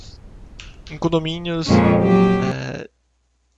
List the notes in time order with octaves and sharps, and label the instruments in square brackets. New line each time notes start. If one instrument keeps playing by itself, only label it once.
[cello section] F2 A#2 G#3 C#4
F#3 G4